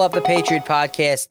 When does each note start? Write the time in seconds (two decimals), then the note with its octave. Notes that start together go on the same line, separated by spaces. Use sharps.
0.13 G#4
0.25 F#5
0.36 G#4
0.48 F#5